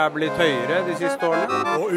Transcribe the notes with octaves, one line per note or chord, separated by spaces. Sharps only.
C#3 G#3 C5
C#4 C#5
F#5 G#5
A3 E4 C5 F5 G#5
G#2 C4 F#4 G4 D#6 E6
G3 F4 A5 D6